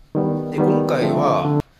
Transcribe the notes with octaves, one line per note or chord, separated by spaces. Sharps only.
D#3 G3 B3
D#3 G3 B3
D3 F3 A3 C4
D3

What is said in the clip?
で、今回は、